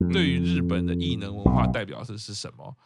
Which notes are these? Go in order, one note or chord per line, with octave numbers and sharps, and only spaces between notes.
F2
B1